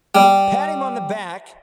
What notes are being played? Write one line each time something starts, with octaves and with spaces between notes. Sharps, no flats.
G3